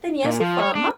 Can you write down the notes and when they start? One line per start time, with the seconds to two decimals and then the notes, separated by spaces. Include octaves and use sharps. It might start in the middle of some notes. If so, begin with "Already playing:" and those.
0.25 A#2
0.40 F3
0.59 C#5
0.75 D4